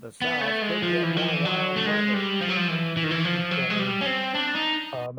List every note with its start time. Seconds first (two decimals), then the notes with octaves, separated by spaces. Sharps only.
0.22 B3
0.41 A3
0.62 G#3
0.82 F3
1.03 E3
1.17 F3
1.28 E3
1.45 F#3
1.76 A3
1.86 G#3
2.14 G3
2.41 F3
2.49 F#3
2.57 F3
2.68 E3
2.97 E3
3.04 D#3
3.11 E3
3.25 F3
3.51 F#3
3.70 G#3
3.79 G3
4.01 C#4
4.06 C4
4.35 D4
4.55 D#4